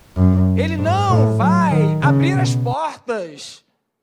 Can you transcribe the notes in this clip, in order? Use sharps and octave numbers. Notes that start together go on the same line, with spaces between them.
F#2
G#2
A2
F#3
D#3
C#3
B2